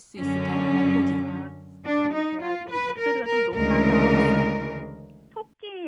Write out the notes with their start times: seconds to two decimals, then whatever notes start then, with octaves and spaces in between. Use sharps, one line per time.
0.17 F#2 D3 F#3 C#4
1.86 D4
2.14 D#4
2.42 F4
2.70 B4
2.99 A#4
3.26 A#4
3.54 D2 C#3 E3 G#3 A#4